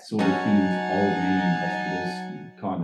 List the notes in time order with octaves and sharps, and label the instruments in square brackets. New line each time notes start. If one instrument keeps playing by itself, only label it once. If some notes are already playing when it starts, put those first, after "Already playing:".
[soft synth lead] F#3 [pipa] C#4 F#4 [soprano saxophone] D#4 [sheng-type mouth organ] F#5 G#5 A5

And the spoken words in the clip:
sort of thing with old men in hospitals kind